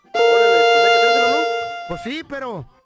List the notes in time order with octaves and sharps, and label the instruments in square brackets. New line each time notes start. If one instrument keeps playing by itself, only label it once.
[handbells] A4 A#4 [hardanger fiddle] F5